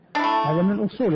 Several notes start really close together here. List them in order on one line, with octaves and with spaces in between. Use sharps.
D4 E4 A3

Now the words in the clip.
هذا من أصول